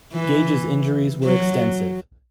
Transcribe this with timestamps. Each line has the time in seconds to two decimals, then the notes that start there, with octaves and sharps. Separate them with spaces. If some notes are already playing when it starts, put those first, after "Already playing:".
0.13 E3
1.24 F#3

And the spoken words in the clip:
Gage's injuries were extensive.